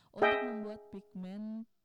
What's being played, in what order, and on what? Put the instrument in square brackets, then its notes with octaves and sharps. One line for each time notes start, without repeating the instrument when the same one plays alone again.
[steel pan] G#4 D#5 E5 G5